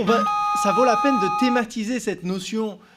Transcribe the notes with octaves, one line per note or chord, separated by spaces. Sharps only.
G#3 D#6
G#5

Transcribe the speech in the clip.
ça vaut la peine de thématiser cette notion